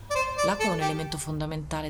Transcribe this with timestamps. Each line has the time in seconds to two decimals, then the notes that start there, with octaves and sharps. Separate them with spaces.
0.10 D5
0.15 C5
0.38 D5
0.60 A4
0.81 G4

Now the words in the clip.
L'acqua è un elemento fondamentale